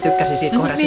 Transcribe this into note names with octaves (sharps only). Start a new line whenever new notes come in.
F#4 C#5 F#5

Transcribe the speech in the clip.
tykkäsin siitä kohdasta, niin.